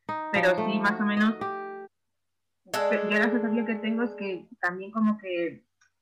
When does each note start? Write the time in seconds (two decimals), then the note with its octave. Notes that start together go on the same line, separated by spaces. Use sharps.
0.09 D#4
0.35 F3
0.58 A3
0.86 F#4
1.17 D#5
1.41 G4
2.74 G#3 D4 A4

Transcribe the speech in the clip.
pero sí, más o menos, yo la sensación que tengo es que también como que